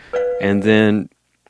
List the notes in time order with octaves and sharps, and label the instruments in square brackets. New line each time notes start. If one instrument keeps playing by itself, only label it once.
[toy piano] B4 D5 F5